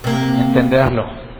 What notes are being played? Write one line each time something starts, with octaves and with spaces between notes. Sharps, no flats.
C3 A#3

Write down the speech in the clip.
entenderlo.